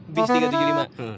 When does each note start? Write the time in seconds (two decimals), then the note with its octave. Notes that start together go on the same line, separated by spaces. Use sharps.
0.16 A3
0.28 B3
0.40 B3
0.52 E4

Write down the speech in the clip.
Bis 375. Hmm.